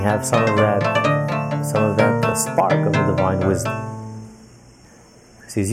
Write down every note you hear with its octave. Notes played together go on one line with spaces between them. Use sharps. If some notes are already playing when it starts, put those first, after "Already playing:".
Already playing: A3
C3
F3 A3 D#5
C5
A2 D5
F3 A3
D5
D3 D#5
F3 A3
D3
A3
A#2 A#4
A3
C3
D#3 G3
C3 C5
G3
A2
A3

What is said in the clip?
have some of that, some of that spark of the divine wisdom. So he's